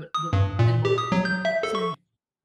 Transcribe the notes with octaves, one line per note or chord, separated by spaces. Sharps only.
D#6
G2
A#2
G4
D#6
F#3
G6
E5
A4
C#6